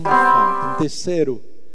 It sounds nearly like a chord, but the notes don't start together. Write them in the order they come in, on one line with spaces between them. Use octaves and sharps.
G3 B3 C4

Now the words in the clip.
me falta? Em terceiro,